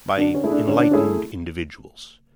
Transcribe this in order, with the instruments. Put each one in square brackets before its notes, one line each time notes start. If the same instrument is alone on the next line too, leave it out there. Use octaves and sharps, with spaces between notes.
[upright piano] D3 [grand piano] D4
[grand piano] C#4
[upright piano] A3 E4 G#4
[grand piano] D4
[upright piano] D3 [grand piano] C#4
[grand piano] D4
[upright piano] A3 E4 G#4 [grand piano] C#4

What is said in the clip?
by enlightened individuals.